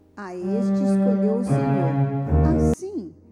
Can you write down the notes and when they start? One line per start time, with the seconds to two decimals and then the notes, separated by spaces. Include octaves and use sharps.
0.45 G3
1.46 C#3
2.27 D#2